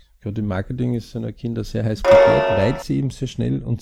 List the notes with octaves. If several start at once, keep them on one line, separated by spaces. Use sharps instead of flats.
C#3 F#3 A3 A#3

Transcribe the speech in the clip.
Gerade im Marketing ist seiner Kinder sehr heiß begehrt, weil sie eben sehr schnell und